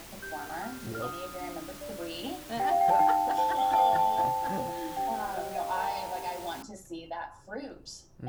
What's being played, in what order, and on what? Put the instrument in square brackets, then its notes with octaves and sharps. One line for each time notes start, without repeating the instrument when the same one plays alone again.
[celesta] G4 G6
G4 F6
F6
D4 D#6
D4
D5
D#4
G4 G5
F5
G5
A5
D#4 G5
C5 A5
G5
A5
C5 G5
A5
C5 A5
C5
G4 G5
G4 D#5
F5
A#5
A#4 A5
G4